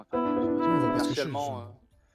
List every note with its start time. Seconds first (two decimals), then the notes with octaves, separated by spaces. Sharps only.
0.13 B3 E4
0.25 D4
0.36 B3
0.42 E4
0.47 D4
0.60 E4
0.71 D4
0.82 B3
0.89 E4
0.94 D4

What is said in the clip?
Enfin, serait-ce que commercialement, je- euh,